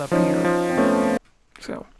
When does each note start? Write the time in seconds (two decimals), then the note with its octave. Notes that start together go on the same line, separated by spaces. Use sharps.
0.11 F3 C#4 D#4
0.44 F3
0.69 C4
0.77 A3 B3 C#4